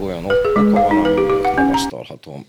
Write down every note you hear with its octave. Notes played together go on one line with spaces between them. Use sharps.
B4
G#4
G#3
F5
D#4
B4
G4
G4
F#5
C#4
A#5